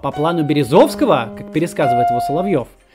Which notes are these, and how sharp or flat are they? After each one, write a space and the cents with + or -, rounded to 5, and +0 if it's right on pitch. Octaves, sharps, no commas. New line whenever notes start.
F#5 +10
G#3 -35
F5 +5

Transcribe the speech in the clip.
По плану Березовского, как пересказывает его Соловьев,